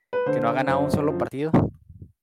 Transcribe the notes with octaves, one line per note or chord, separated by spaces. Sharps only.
B4
D3 C5
F#2 C5
F3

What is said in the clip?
que no ha ganado un solo partido.